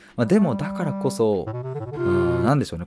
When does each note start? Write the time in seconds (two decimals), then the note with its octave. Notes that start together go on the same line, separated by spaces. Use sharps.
0.23 G3
0.35 A3
0.50 G3
1.46 A2
1.53 B2
1.63 C3
1.75 D3
1.80 A2
1.86 B2
1.91 D3
1.97 C3 F4
2.11 C3
2.26 B2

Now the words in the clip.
まあ、でもだからこそ何でしょうね。